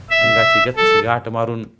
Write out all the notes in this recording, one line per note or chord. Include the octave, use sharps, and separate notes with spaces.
E5
A4